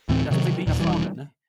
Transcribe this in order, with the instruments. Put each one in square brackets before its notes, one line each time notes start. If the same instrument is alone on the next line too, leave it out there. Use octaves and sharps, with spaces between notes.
[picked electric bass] D2 A2 E3 C4
C3 D#3 F#3
D#2 A#2
E1 C2 E3 G3